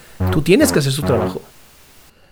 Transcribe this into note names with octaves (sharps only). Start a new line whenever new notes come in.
F#2
F2
F#2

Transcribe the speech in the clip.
Tú tienes que hacer su trabajo.